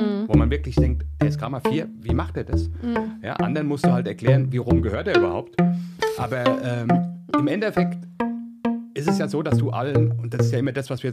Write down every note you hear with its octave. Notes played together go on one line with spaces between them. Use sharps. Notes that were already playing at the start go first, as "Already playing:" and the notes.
Already playing: A#3
D2
D2
D3
A3
E2
E2
A3
F3
F3
C3
E2
F4
F3
A4
C4
F3
D4
F3
A#3
A#3
G3
A#2
A#2
A#2